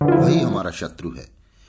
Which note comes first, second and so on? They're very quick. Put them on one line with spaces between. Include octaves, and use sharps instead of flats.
D3 E3 F4 E4 F3